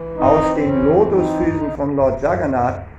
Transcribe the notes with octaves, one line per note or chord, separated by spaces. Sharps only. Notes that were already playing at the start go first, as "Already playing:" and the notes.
Already playing: E3
C4 D#4
E3 C#4
C4 D#4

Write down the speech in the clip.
aus den Lotusfüßen von Lord Jagannath